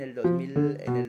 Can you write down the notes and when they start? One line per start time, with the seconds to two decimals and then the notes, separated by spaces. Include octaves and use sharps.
0.24 F3
0.56 D3
0.87 B2